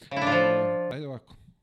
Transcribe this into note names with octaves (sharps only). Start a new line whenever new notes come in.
C#3
E4
D4
F4
F3